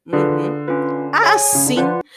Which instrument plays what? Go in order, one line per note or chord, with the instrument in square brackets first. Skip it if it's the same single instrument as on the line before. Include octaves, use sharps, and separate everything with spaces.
[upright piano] D3 [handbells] F4 G#4 B4
[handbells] C#4 F4 B4
G#4 C#5 G#5
[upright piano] C#3
D3
[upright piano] F3 [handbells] F4 B4 D5 F#5